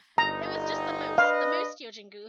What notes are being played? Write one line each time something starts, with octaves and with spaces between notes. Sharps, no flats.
G1 D#4 A#5
D4 B4 D#5 F5